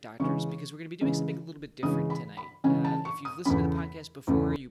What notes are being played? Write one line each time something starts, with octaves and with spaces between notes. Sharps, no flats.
C#3 E3 G#3 C#4 C#6
C#3 E3 G#3 C#4
C#3 E3 G#3 C#4 D#6
B5
B5
C#3 E3 G#3 C#4 G#5
A5
C#6
D#6
E2 C#3 E3 A3 C#4 B5
E2 C#3 E3 A3 C#4